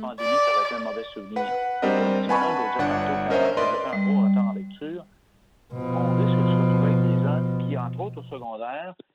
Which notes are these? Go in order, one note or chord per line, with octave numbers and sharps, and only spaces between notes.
D5
B4 F#5
G3 C4 D4 A#4 D#5
B4 F#5 G#5 A5 B5 C#6
G1 D4 F#5
C#4 A#4 C5 D#5 E5
B4 D5 D#5 C6
G3
B2 F3